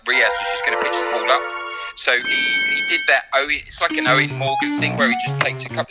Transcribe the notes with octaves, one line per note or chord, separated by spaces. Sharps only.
B4 F5 G5 A#5
F4 A4 B4 D5 A#5
C#6 F6
G6 C#7
D#4
D3
C3
G#5
D4
B1
A#3
F#5
C#3
C3
A#2